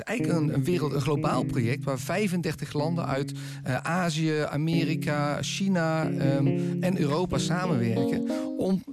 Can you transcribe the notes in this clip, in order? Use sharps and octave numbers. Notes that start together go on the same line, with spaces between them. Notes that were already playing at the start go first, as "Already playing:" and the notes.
C3 D#3
C3
C3
C#3
D#3
F3
C3 D#3
C3
C#3
C#3 F3
C#3 F3
C3 D#3
C#3 F3
D#3 F#3
F#3 A#3
A#3 C#4
C4 D#4